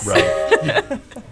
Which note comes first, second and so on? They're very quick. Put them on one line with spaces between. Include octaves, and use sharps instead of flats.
D#5 C#5 G4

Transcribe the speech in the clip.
dues.